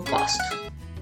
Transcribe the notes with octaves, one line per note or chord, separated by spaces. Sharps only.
C#4 G#4 B5
G#5
G#5
F#5
E4 G#4 E5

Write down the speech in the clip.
pasto?